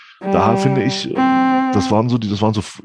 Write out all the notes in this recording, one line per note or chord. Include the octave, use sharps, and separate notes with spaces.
G3
C4